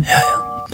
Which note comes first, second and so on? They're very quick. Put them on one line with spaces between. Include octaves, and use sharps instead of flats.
F#5 A#4 G#5 D6 D5